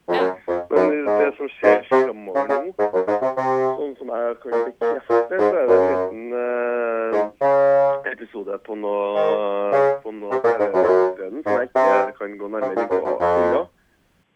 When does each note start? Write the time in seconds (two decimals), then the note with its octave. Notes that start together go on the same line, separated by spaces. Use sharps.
0.08 F2
0.19 F#2
0.48 F2
0.76 F#2
1.06 G#2
1.63 G#2
1.92 C3
2.35 C#3
2.49 C#3
2.79 G#2
2.93 F#2
3.08 G#2
3.22 C3
3.36 C3
4.52 A#2
4.81 A#2
5.10 A#2
5.39 G#2
5.68 F#2
7.12 G#2
7.41 C#3
9.15 D#3
9.72 C#3
10.30 C3
10.44 A#2
10.59 G#2
10.74 F#2
10.83 F2
10.88 F#2
11.46 G#2
11.75 C3
12.61 C3
12.76 A#2
12.90 F#2
13.05 F#2
13.19 F2